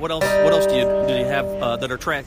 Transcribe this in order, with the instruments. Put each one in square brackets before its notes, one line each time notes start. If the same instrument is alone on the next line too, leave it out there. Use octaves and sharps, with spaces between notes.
[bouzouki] G3 D#4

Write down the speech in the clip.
what else? What else do you do you have uh, that are track